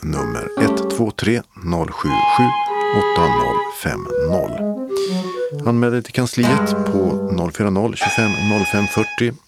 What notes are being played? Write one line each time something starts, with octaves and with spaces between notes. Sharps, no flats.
G#4
G2 A3 C#4 G4
G#5 C6
G#4 B5
F#4
B4
D#5
E5
G#3
C4
G4
F#3
F#4
B4
D3
G2 G#3
G#5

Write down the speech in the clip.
nummer 123 077 8050. Anmäl dig till kansliet på 040 25 05 40